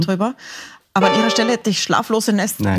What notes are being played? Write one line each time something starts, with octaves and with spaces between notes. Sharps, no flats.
G4 A#4 C#5 D5 A5